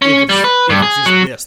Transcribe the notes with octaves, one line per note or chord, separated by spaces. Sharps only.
C#4
G3
B4
G2
G#4
F#3